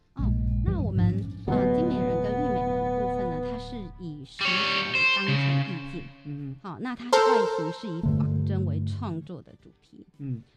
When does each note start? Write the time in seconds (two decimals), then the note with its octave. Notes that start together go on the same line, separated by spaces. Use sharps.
0.19 A#1 G2 G#3
0.67 F#2 A2 E3 G3
0.96 A1 G#2 F3 D4
1.14 C#4
1.48 D1 B2 F#3 B3
4.41 G3 C#5
4.95 C5
5.28 C#3
7.13 A4 A#4 C5
8.03 G2 D3 A3